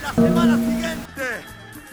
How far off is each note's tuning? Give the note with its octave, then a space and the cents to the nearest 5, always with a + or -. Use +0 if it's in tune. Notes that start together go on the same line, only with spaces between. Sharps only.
F3 +20 A#3 +0 E5 -45